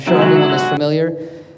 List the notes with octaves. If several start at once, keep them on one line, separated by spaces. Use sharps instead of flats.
F#3 E4
G#3
F#3 F#4
E4
F#4